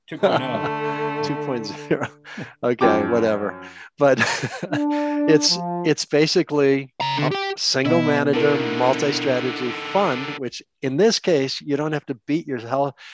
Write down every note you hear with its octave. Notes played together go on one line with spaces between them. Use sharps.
D3 A3
F#2 F3 G5 D6
D4
F3
C#3 A#5
D3
G4 G5
B2 F3 F#3 B3 E4 D#5
D3 D#3 D4 E4 A#4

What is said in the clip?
2.0. Yeah. 2.0 okay whatever but it's it's basically single manager multi-strategy fund which in this case you don't have to beat your hell